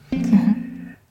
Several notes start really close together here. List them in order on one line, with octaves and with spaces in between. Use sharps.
C4 F3 A#3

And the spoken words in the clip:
Mhm.